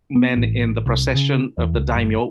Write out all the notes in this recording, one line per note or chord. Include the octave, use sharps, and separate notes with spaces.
B3
A1
C2
C#3
E2
C#2
G1